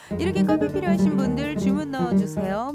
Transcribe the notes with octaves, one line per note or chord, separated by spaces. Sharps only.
F2 G#3
F3
D#3
G3
D2 D#4
D4
D3
D4
D2 G3
G3
D3
G3
D#2
D3
G#3
D#2 G3
D3
D#2 F3
G3
D#3
D#2 G#3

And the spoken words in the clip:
이렇게 커피 필요하신 분들 주문 넣어주세요.